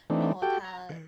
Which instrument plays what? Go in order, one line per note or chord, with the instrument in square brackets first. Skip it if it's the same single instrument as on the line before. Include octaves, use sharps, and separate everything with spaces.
[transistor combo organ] E3 A3 C4 D4 D#4
F#4 G4 A4 G5
A#5